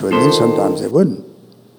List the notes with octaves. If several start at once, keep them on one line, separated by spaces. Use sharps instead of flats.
D#3 F4 A4 C5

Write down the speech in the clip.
with me, and sometimes they wouldn't.